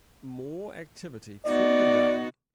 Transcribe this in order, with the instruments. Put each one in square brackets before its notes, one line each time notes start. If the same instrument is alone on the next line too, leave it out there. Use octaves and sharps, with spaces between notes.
[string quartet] B3 D#4 F#4 [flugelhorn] D5